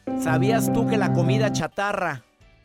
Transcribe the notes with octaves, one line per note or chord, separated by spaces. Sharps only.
C4
C3
G3
C4
G3
C3
C3